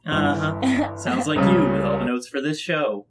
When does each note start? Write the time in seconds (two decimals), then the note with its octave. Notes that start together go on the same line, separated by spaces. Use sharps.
0.11 G1 G2 E3
1.36 C#2 C#3 G3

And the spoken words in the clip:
Uh huh. Sounds like you with all the notes for this show.